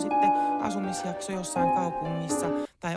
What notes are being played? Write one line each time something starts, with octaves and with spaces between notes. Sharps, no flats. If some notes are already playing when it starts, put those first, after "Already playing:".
Already playing: D4 D#4 F4
G#5
B4
F5
G4
D5
D#4
C4 G#5
G4
D5
D4 G#4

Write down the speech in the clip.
sitten asumisjakso jossain kaupungissa tai